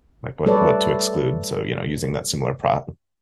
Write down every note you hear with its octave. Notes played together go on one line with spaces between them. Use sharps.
G3 A3 A4 B4 C#5 D5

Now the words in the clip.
Like what what to exclude. So you know, using that similar pro